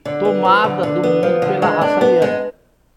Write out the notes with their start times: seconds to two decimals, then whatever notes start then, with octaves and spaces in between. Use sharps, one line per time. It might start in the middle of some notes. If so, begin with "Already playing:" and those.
0.05 D3
0.25 B3
0.45 F3
0.64 D3
0.83 D3
1.03 B3
1.23 F3
1.42 D3
1.62 G#3
1.81 D4
2.01 B3
2.22 G#3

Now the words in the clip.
tomada do mundo pela raça ariana.